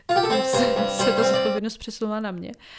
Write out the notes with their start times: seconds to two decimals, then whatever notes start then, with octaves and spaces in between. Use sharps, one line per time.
0.09 F4
0.16 G4
0.23 A4
0.30 C4 C5
0.53 G2 C5
0.76 G2
0.99 G3 C5
1.17 C5
1.22 C4
1.34 D5